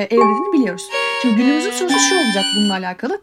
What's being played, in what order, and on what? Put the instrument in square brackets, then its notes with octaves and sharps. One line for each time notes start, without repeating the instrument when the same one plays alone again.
[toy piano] G4 G#5
[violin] A#4 C#5
B3
[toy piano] C#4 B5 [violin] G5 A6
[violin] F#6